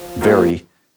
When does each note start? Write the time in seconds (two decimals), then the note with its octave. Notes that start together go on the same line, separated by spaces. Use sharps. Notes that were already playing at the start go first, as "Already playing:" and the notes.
Already playing: F3
0.21 D#3 G3 A#3 F4